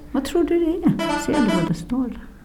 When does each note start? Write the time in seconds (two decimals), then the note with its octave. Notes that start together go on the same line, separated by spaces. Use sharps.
0.99 E4
1.09 D4
1.33 D4
1.48 E4